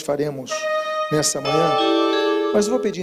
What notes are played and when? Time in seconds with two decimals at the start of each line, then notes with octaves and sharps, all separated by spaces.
0.50 D#5
1.45 A4 D5 D#5 G5
1.78 E4 G4
2.13 G#4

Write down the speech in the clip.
faremos nessa manhã. Mas eu vou pedir